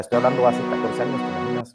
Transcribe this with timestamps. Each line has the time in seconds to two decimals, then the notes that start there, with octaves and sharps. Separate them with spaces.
0.12 D#3 F#3 B3 F#4
0.67 D#3 F#3 B3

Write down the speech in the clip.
Estoy hablando hace 14 años, ¿te imaginas?